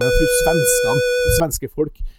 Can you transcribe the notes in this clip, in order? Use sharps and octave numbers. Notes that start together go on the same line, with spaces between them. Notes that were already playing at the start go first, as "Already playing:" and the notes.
B4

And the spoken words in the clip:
Men jeg tror svenskene, det svenske folk,